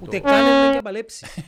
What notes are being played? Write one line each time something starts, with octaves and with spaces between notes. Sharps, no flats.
C#4